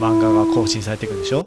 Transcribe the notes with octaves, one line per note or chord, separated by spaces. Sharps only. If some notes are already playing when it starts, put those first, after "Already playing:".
Already playing: E4
A4
G4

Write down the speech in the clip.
漫画が更新されていくんでしょ？